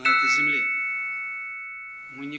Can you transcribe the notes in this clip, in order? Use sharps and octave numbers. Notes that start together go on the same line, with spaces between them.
E6 F#6 B6 C#7 E7